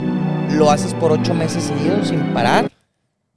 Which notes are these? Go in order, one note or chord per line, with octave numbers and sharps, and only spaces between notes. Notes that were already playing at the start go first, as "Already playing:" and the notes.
Already playing: G2 D#3 F#3 B3 A5
A5
A#2 G3 B3
A2 F3 A3 D4 G#5
G5
G2 E3 G3 C4 F#5
C#3 E3 G#3 C#4 G#5